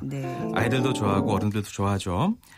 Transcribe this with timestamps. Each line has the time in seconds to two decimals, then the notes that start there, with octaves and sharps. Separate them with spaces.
0.24 F4
0.39 E3 A3
0.57 B2 C4 F#4 C#5
0.79 D4 G4
1.05 C3 D#3 G3 G#3 B3 A#4
1.17 A#3 C#4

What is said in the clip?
네. 아이들도 좋아하고 어른들도 좋아하죠.